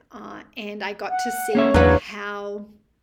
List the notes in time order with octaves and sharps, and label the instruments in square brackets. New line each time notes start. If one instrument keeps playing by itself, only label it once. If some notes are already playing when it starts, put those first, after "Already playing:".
[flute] F#5
[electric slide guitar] A#3 C#4 E5 [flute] C#5
[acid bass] E2 [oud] F#3 B4 [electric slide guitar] D4 F5 F#5